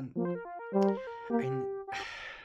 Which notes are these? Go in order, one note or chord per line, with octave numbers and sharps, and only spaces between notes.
F3 A#3
C5
A#4
F4
A#4
G3 C5
A#4
C5
A#4
A#3 G4
G4